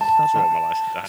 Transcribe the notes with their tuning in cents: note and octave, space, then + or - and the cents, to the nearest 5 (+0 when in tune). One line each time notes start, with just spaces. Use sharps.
A5 +10